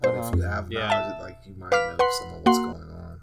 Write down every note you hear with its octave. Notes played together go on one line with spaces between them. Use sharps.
C5
F2
E5 A5
B4 F5 D6 F6 B6
B4 F#5 C6
A#3 F#4 F#5 C6